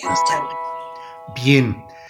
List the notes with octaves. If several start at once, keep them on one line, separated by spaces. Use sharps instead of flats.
B4 E5 G#5 C#6